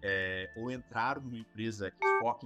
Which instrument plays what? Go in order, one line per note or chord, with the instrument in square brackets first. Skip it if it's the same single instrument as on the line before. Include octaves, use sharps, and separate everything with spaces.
[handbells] A6
[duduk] G4 [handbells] A5 C#7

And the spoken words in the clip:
é, ou entrar numa empresa que foque